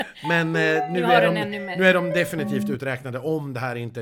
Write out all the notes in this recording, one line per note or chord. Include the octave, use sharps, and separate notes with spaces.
A5
G#4
F#5
C#5
B6
C#5
D5
G#3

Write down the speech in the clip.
Men eh, nu, har är de, nu är de definitivt uträknade om det här inte